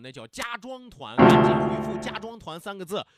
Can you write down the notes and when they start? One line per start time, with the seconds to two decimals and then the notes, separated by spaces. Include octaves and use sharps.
1.18 G#1 D2 C3 F3